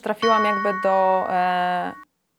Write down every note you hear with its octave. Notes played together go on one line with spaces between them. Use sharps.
C#6 F#6 A#6 C#7